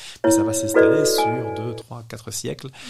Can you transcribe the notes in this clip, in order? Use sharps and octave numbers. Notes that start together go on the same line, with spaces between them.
E4 C#5
E4 F#4 A4 B4 D5 D#5
G#5